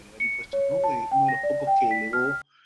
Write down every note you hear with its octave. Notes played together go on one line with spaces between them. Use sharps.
C#7
C#5
C#5
A5
G5
A#6
D5
G5
B6
F6